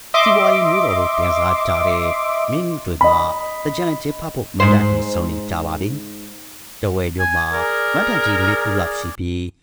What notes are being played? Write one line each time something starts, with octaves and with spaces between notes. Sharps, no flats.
D#5 E5 C6 D6
D#5 B5
G#2 C5
G#5
G#4 A#4 D5